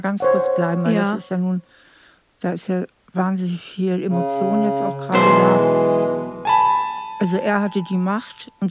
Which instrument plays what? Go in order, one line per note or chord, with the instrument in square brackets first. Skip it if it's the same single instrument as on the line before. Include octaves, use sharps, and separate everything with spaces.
[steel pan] C5 C#5 F#5
[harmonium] C#3
[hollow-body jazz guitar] B1 B2 C5 [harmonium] E3 G#3
[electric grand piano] G#5 A5 B5